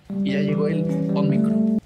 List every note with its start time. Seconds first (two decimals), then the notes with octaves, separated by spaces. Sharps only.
0.10 G3
0.29 G3
0.49 E3
0.70 E3
0.89 C#4
1.09 G3
1.30 A3
1.50 A3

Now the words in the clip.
Y ya llegó el Omicron.